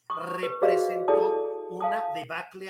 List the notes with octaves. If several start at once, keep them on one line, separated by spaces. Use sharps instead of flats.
C#6 D#6
B4
F#4 G#4 C5 D5 D#5 F5
E4 G#4 A4 D5 A5 D#6
F5 A5 D#6